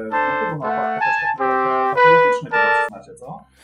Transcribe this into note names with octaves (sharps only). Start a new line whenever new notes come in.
D4 A4 C5 A5
A3 F#5
G#5 A5
C4 G4
B4
A4 A#4 D5 A5